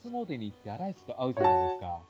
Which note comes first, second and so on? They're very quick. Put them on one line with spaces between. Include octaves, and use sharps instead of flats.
C#5 F#4 A5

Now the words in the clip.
初詣に行ってアライズと会うじゃないですか。